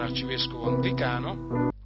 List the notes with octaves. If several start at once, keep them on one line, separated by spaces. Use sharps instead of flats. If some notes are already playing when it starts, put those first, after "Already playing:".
Already playing: C3 E3 B3
C3 E3 B3
B2 B3 D4